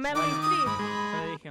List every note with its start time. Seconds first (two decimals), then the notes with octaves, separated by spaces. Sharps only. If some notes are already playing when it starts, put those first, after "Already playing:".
0.15 D#3 D6
0.43 D#6
0.66 G#2 B5
0.79 G#3